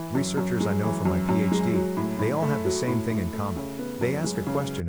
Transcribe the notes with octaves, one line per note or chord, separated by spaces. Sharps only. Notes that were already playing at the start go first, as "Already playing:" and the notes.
Already playing: E3
F#2
F#2
G#3
E3
F#2
F#2
G#3
F#3
A2
A2
A3
F#3
A2
A2
A3
C#3
B3
F#2
G#3
C#3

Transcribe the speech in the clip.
researchers I know from my PhD, they all have the same thing in common they ask a question